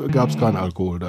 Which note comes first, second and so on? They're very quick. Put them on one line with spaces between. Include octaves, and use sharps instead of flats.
D#3 D3 A3